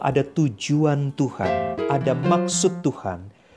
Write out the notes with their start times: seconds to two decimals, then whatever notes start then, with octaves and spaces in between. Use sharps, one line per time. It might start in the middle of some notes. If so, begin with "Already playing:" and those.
1.42 E2 A3 G4 C5 E5 F5
1.78 E4 G#4 A#4
2.01 D3 E3
2.23 F#3 F4 C5
2.52 F3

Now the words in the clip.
ada tujuan Tuhan ada maksud Tuhan